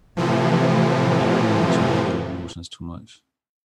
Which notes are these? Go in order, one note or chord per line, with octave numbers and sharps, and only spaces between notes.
A2 C3 E3 F3